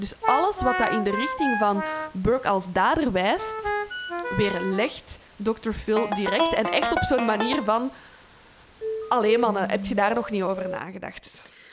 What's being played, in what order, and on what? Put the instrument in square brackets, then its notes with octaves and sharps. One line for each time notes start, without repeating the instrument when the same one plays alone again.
[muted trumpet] A4
F#4
C5
G#5
D#4
[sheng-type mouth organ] A4
G#4
F#6
F4
B4
G4
[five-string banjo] G#3
G#5
B4
E4
F3
A#3
F#5
A#3
A4
C5
[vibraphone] A4
D#6
A#4
G3
D5
C#5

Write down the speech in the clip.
Dus alles wat dat in de richting van Burke als dader wijst, weerlegt Dr. Phil direct. En echt op zo'n manier van... Allee, mannen, heb je daar nog niet over nagedacht?